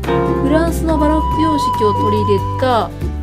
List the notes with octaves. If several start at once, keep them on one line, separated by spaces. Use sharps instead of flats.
C#3 F3 F4 A#4
B5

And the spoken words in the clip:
フランスのバロック様式を取り入れた